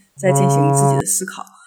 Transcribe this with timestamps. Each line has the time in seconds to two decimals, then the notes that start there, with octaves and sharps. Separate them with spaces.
0.19 C#3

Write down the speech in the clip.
在进行自己的思考。